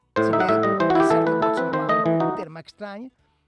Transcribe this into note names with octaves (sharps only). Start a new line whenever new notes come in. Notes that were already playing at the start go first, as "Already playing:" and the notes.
A2 C5
D#4 E5
F#5
A2 E5
G3 D#5
E3 C5
F#4
E4 G4
E3 A4
A3 B4
E4 A4
C4 B4
D#3 C5
A3 D#5
E3
D#4 F#4